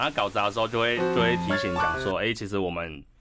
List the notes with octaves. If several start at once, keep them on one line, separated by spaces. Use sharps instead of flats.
F3 C4 F#4
F2
C#5 F6 G#6 A6
A5 C#6 D6 F#6
C3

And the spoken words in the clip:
那搞砸的时候就会就会提醒讲说，哎，其实我们